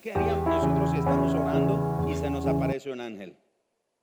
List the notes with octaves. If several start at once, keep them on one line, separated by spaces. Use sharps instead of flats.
E2 G4
E4
C#3 E3
E2 C#4
C#3 E3
E2
C#3 E3